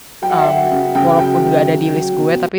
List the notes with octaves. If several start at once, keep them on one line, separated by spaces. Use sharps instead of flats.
F#3 G5
F#5
E5
F#3 F#5
C#3
C#3 G5
F#3 G5
F#3
F#3
F#3
B2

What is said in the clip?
um, walaupun gak ada di list gue tapi